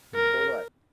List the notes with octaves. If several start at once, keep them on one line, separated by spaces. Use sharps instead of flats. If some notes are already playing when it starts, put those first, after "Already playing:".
A#4